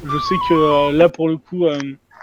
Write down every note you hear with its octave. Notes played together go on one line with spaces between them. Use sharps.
D6
C#6
B5
C#6
B5